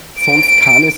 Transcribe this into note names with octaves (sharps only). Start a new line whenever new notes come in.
D7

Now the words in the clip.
Sonst kann es